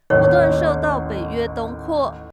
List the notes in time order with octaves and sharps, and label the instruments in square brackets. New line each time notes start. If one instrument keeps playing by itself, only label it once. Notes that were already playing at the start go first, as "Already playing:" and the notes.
[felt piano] A1 D#2 [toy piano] C#5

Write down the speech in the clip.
不断受到北约东扩。